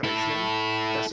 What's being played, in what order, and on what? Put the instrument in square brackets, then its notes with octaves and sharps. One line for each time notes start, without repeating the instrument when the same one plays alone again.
[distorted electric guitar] E4 A4